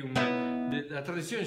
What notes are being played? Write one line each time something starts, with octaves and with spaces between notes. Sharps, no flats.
B3 D#4 E4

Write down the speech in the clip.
una, della tradizione